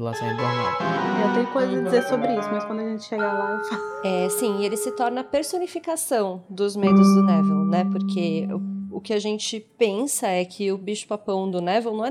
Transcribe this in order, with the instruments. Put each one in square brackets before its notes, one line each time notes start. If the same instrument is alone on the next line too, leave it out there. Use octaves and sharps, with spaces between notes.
[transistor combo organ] G#4 A4
B4 C#5 G#5 C6 E6
E3 F3 G#3 C4 C#4 G4
G3 B3 F#4 A#4
[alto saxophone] G4
F#3
G5
D3
F5
G#3
[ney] G#4 [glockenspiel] A5 F6 F#6
[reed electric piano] G3 D6